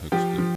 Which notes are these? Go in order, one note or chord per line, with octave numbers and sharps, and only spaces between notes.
F3 G4
F3